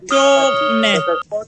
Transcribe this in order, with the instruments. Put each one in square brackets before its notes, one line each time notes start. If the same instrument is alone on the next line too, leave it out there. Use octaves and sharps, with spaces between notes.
[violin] C#5 [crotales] D#6 F6 G7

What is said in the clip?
πιο... Ναι.